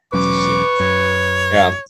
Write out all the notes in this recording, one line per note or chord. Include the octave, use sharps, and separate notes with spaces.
E1 F#3 C#4 B4 C#6 D6
F#2 C#5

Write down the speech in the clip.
to seal it. Yeah.